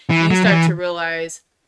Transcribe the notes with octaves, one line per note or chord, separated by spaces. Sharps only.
E3
F#3
F#3
E3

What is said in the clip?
you start to realize